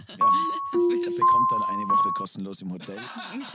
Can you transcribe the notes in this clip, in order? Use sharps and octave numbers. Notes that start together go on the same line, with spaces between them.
C#6
F4
C6
C#6